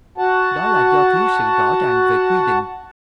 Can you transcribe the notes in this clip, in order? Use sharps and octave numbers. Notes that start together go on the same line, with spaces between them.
F#4 F#5 A5